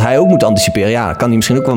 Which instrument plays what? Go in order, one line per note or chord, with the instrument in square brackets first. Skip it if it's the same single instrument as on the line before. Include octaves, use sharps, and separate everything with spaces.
[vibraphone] E5
E6
C5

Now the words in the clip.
hij ook moet anticiperen, ja, kan hij misschien ook wel.